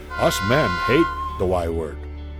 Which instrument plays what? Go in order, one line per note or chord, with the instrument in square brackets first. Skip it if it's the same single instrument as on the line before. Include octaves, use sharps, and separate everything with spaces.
[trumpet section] B4 F5 [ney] C6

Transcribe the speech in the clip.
us men hate the why word.